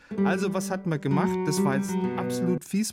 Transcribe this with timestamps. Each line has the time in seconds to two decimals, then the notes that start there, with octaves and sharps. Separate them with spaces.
0.11 A3
0.18 G3
1.11 F#3
1.57 G3
1.72 G3
1.88 F#3
2.04 B2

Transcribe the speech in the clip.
Also was hat man gemacht? Das war jetzt absolut fies.